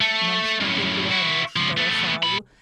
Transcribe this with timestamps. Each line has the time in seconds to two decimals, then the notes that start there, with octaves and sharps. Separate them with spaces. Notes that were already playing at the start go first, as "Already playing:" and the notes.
0.01 A3
0.61 F#2 A2
1.11 E4 F#4
1.56 C#2 F3
1.77 A3 B3
2.23 A#2 B5